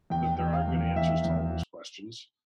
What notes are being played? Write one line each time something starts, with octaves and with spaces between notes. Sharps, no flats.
E2 G5
E2
F5
E2
E2 E5
E2